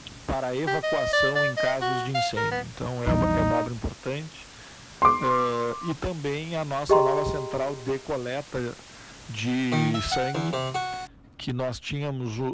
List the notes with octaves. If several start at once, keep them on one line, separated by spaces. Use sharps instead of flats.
G4
D#5
D5
D5
D#5
F#4
F5
A#4
B3
A#1 E2 G3 D#4
C6 D6
G4 G#4 D#5 G5 A#5 C6
D#3
E5
F#5
E2
C3
F#4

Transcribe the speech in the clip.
para evacuação em casos de incêndio. Então é uma, é uma obra importante. Uh, e também a nossa nova central de coleta de sangue, que nós tínhamos,